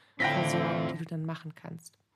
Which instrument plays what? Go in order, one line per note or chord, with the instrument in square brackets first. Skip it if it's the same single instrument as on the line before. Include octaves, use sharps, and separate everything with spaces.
[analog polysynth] A2 E4 [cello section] D3 [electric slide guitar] C4 F4 [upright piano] G5 A#6 B6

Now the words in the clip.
versorgen, die du dann machen kannst.